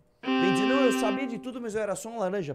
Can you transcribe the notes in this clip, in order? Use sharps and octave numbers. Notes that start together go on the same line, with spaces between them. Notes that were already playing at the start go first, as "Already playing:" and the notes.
C4 G4